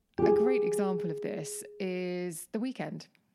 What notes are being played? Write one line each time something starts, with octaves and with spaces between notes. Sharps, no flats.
G4 G#4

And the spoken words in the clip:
a great example of this is the weekend